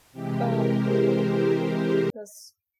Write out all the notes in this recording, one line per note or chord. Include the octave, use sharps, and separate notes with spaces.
C3 E3 G#3 G4
A#4
C5